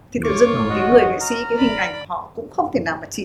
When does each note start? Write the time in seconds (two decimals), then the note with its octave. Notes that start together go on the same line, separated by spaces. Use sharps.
0.24 F4 C#5 C#6 D6
0.69 F#4 D#5 F#5
1.21 A#5 F6
1.53 D5 B5